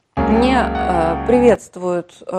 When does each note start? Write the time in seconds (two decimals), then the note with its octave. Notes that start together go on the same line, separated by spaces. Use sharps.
0.17 C#2 C#3 F#3 A#3 G#5
0.36 G5
0.56 F5
0.75 F#5
0.94 G5
1.33 G#5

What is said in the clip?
не приветствуют